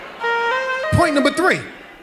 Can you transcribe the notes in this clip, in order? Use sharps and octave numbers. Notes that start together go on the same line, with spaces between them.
A#4
C5
D#5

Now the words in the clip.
Point number three